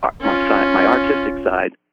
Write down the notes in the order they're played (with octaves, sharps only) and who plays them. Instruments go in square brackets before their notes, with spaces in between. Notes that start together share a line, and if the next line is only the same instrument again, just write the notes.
[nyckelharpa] C#4 F4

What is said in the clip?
my side, my artistic side